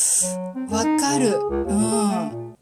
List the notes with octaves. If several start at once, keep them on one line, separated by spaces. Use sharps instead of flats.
F#3
C4
F#2
D#4
C#3
G#4
C#2
D#2
A#2
G#4
A3
A#2